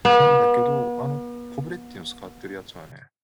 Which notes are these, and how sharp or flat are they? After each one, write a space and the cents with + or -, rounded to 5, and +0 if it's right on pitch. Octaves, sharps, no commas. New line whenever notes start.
B3 -40